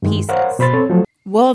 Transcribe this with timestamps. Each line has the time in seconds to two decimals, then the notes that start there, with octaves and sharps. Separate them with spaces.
0.02 G2 D#3 G#3
0.29 A#4 C5 C#5 F5 F#5
0.59 B2 C5 B5 C6 A6
0.73 C4 A4 C#5
0.89 F3 F#3 A3 A4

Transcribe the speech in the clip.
pieces. Well,